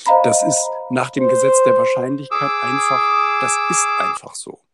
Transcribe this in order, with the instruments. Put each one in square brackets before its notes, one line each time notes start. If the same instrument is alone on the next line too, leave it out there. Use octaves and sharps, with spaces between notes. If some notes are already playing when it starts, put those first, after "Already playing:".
[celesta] C5 D#5 F5 A#5 B5
[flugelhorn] C5
[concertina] G#4 D6 E6